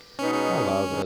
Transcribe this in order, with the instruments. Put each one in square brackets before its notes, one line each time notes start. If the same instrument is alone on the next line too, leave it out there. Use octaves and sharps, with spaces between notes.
[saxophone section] B2 G#3 B3 D#4 [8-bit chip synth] C#4
[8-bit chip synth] C#4
[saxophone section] D#3 G#3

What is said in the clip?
Palavra